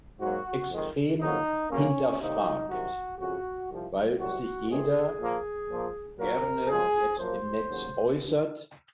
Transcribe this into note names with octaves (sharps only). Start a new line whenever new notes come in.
G#2 F#3 A#3 F#4
F2 D#3 G#3
F2 C#3 F#3 A#3 D#4
D#2 C#3 F#3 A#3 C#4
C2 C3 D#3 A#3 D#4
C2 C3 D#3 F#3 F#4
F2 C#3 F3 F#4
C2 C3 F3
C2 C3 F#3 F#4
C#2 C3 D#3 G#3 G#4
A#2 F3 A#3
A#2 F3 A#3
A#2 F#3 A#3 A#4
F#2 F3 G#3 G#4
F#2 F3 A#3 C5
D#2 C#3 F#3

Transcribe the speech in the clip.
extrem hinterfragt, weil sich jeder gerne jetzt im Netz äußert,